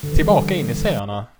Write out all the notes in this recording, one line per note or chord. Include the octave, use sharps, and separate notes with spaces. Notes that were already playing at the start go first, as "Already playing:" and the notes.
D3
E3
G3